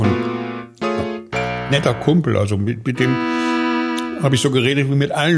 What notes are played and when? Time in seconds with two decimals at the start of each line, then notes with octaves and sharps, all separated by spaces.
0.04 A#2 A3 B3 F4 F#4
0.81 A3 F4 G#4 C#5 D#6
1.32 B1 A4 C#5 F5 D7
2.96 B3 E4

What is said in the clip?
ein netter Kumpel. Also mit, mit dem habe ich so geredet wie mit allen